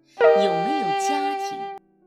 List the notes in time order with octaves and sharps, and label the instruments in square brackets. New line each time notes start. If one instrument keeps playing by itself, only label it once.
[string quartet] G4 [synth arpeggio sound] A#4 D#5